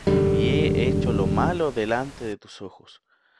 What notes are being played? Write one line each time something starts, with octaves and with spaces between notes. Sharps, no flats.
E1 F#2 D3 G3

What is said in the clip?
y he hecho lo malo delante de tus ojos,